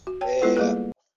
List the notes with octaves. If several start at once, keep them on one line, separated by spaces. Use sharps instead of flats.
F#4
C#5 G5 A5
G#3 B3 E4 F4 A4 F#5
G3 A#3 G#4 B4